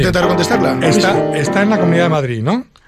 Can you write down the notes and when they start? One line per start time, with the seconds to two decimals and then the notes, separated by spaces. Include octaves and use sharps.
0.22 G2 F3 A3 D#4 G4
0.52 F2 C3 G3 C4 G4
0.83 A#2 A3 D4 F4
1.14 D#3 A3 D4 G4
1.45 A#2 G3 C4
1.75 C3 F3 A3 D#4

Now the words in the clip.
a intentar contestarla. Está, está en la Comunidad de Madrid, ¿no?